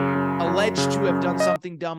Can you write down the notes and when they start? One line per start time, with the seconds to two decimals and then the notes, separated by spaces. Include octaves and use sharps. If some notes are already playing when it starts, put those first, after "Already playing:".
Already playing: F#2 C#3
0.15 F#2
0.46 F#2
0.78 C#3
1.09 F#2
1.40 D#5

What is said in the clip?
alleged to have done something dumb.